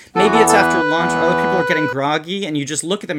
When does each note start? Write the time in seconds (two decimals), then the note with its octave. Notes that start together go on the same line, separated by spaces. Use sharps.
0.15 E2 E3 B3 A4
0.25 F#4
0.34 A4
0.49 A4
0.55 B4
0.96 E2 E3 B3